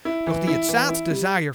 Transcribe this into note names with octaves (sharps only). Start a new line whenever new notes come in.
E4
E3
E4
E3
E4
G3